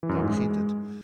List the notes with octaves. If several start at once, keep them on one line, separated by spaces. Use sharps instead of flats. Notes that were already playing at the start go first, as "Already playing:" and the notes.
E3
F#2
E3
G#2
G#3